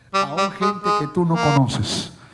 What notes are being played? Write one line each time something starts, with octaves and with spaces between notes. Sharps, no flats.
G3
G3
G#3
G#3
A#3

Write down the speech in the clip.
aún gente que tú no conoces,